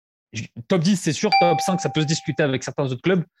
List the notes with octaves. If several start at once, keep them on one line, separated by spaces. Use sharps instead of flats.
G5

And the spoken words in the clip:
Top 10, c'est sûr. Top 5, ça peut se discuter avec certains autres clubs.